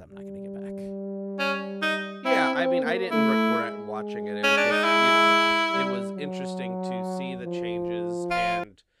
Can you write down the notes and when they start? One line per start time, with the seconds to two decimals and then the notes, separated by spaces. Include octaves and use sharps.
0.09 G3
1.39 C#4
1.82 D#4
2.25 C4 E4
2.54 C4
2.83 A#3
3.11 A3 E4
3.55 G#3
4.44 C#4
4.57 D4
4.71 D#4
4.84 E4
5.71 G3
6.14 F#3
7.44 F3
8.31 F4